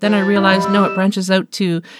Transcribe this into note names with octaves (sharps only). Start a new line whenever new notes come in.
F3
A6
G#2 E4 D#5 F5 B5
F3 G3
E6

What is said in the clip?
then I realized no, it branches out to